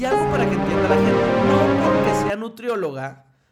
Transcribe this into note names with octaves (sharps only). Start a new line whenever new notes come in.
D#2 C#3 G3 G#4
G2 D#3 G3
A#2 G3 C4 A#4
G#2 G3 C#4 C5
C5
C#3 G#3 D#4 C#5
C5
G#4